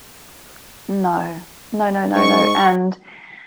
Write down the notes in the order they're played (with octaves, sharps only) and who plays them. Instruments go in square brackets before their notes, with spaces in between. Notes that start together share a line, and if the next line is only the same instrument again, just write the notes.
[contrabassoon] G#2 [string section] C#6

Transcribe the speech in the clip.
no, no, no, no, no, and